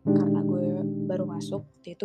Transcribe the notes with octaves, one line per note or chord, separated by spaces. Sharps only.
A#2 D#3 G#3 D4 D#4 G4